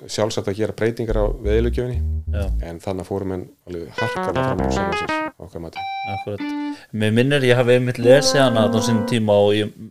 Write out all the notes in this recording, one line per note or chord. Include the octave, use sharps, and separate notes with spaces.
E1
B1
D#2
D#2
A1
B4
F#3
C3
C2
G3
G#4
D#4
G5
D4
C4
C5
A#3
B4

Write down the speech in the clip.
sjálfsagt að gera breytingar á veðilugjöfinni já en þannig fórum en alveg harkalega fram úr sjálfum sér okkar mati Akkurat. Mér minnir ég hafi einmitt lesið hana á sínum tíma og ég,